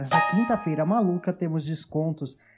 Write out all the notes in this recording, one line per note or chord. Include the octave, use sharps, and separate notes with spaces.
D#5 G#5 A#5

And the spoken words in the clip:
nessa quinta-feira maluca temos descontos